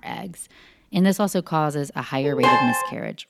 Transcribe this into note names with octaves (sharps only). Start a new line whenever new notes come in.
A4
C5 G5 G#5 A6